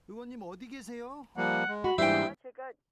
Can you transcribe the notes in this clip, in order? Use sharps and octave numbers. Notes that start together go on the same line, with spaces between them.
F3 G3 A#3 F#5
G#3
F#4 B5
G#2 E3 G3 A#3 D4 E4 C5 G5